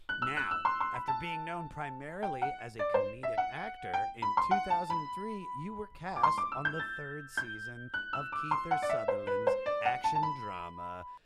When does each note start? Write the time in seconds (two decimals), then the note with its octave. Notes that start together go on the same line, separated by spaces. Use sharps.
0.09 F#6
0.22 E6
0.37 F#6
0.51 E6
0.65 C6
0.80 C6
0.94 B5
1.08 A5
2.23 G5
2.42 F#5
2.79 D5
2.94 C5
3.23 E5
3.38 F#5
3.94 G5
4.22 B5
4.37 C6
4.51 F#5
4.70 A5
4.90 B5
6.16 D6
6.23 C6
6.38 D6
6.52 E6
6.65 G6
6.80 A6
7.37 G6
7.94 F#6
8.13 E6
8.32 D6
8.51 C6
8.71 F#5
8.82 D5
8.89 E5
9.08 C5
9.27 B4
9.47 C5
9.66 D5
9.85 F#5
10.04 A5
10.15 A5
10.23 B5